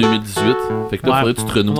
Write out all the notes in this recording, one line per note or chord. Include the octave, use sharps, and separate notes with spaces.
A2 F#4 A4
E3 F#4 A4
A2
E3
A2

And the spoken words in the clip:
2018. Fait que là, Ouais. faudrait que tu te renoues.